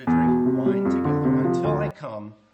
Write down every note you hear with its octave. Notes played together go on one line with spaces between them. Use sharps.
E2
B2
C3
G3
F2
D3
C3
F3
D2